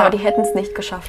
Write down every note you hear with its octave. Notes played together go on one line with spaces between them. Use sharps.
G#4
F5
G#4